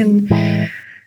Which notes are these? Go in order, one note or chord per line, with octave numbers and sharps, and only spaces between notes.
A2 E3 G#3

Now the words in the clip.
And